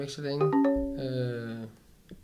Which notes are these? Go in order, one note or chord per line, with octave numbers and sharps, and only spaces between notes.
G4
C#4
C#5